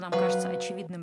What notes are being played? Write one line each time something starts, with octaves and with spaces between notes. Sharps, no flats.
F#3 B4 F5